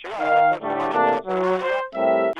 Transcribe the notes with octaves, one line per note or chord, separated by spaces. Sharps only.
D#3 F5
A2 D3 G3 A3
C3 E3 A3 A#3 D4
F#3
C5
A2 G3 C4 G4 A#4 E5